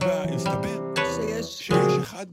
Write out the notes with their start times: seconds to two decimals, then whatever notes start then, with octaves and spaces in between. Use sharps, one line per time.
0.01 F#3
0.24 C3 E3
0.46 G3
0.96 E2 B4 C#5 A5
1.71 A#2 C#3 F3 F#3 G#3 C4 F#4 G#4